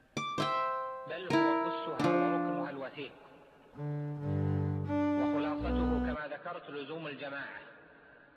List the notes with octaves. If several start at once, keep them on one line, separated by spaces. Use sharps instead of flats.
D6
C5 E5 G5
E4 A#4
F3 D4
D3
G2 D3
D4
B1 B3